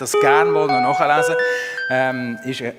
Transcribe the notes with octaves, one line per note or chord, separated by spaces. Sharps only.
G#4
F#5
B4
A6
G6